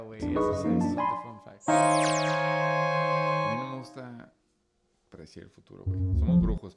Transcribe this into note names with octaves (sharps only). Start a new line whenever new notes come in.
A1 E2 D4
D#4 G#4 B4 D#5 C#6
F#2 D#5
F#2 F3 A#3 D#4
D4 A5
D5 G#5 B5 C6
D#3 D#4 C5 C#5 E5 F5 G#5
F#2
F#2
D2
F3
F#1